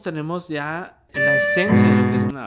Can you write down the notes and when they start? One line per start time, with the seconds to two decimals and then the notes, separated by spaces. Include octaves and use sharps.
1.16 D5
1.67 G#2 B2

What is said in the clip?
tenemos ya la esencia de lo que es una